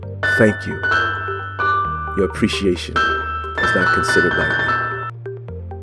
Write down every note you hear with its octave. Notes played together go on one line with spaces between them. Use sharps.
F#6 A6
F#6
E6 G6
D6 F#6
E6 G6
A6
E6 G6
F#6
E6 G6
F#6 A6
G6
A6
G6
A6
E6 G6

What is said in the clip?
thank you. Your appreciation is not considered lightly.